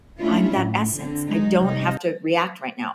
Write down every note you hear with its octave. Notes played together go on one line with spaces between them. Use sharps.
A3 C#4 D4 E4 F4
A2
D3 C4
F#3 G#3 D#4
C3 G3 D#4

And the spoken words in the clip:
I'm that essence. I don't have to react right now.